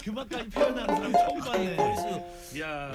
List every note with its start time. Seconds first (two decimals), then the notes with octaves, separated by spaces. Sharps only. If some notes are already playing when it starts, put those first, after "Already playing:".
0.56 C4 D#4 D5
0.89 D4 A4
1.14 F5
1.54 F#3
1.78 G#4 G#5
1.97 F3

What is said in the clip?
그 맛까지 표현하는 사람 처음 봤네. 아니, 골수. 야.